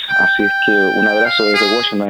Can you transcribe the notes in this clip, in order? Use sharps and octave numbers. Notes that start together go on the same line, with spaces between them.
G5
G5
F5
G#4